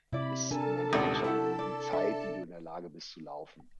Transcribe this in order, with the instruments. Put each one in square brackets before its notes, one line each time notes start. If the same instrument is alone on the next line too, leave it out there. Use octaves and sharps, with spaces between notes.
[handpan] C3 [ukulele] E4 D5 [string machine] B5
[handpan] D4 A#4 [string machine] A4 A5 [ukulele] G#5
[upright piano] D#1 G#1 [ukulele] C#4
[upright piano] E4 [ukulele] F#4 G4 F#5
[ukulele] D5
[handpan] D4 D5 [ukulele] E5